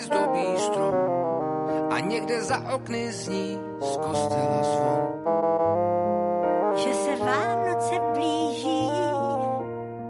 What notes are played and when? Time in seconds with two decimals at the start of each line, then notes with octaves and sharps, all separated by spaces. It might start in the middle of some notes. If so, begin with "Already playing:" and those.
0.10 D4
0.27 C4
0.43 F#3
0.60 G#3
0.75 G3
0.91 F#3
1.07 F3
1.23 E3
1.40 D#3
3.81 C#3
3.98 D#3
4.13 D3
4.30 D3
5.26 E3
5.42 E3
5.58 E3
5.75 F3
6.63 G#3
6.71 G3
7.20 G#3
7.44 A#3
8.64 C4
8.89 D4
9.13 C#4
9.36 C4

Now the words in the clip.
zdobí strom a někde za okny zní z kostela zvon že se Vánoce blíží